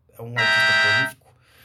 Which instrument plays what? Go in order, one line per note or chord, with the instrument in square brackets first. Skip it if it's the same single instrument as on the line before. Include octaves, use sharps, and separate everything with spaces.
[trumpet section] G#3 E5 G5 A#5